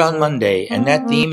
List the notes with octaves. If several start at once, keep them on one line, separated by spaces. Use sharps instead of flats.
D#3
A#3
C4
A#3